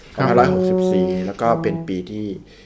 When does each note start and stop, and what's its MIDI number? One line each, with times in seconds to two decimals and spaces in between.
0.22 1.29 54
1.44 1.81 52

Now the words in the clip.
2564 แล้วก็เป็นปีที่